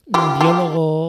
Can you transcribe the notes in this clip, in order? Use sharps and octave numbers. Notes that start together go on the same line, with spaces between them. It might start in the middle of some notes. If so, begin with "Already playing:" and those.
F4 G4
F4 G4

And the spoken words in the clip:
biologo,